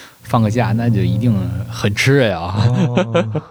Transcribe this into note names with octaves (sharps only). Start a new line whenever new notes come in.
A#1 F2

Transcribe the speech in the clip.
放个假，那就一定很吃呀！